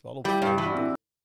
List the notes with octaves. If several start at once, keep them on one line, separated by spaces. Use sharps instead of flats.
G3 E4 G4
G2
E3 E4 G4
D4 F#4
C4 E4